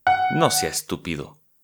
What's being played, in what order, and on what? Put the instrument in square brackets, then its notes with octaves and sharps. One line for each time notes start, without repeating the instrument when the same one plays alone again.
[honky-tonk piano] F#5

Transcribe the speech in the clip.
No sea estúpido.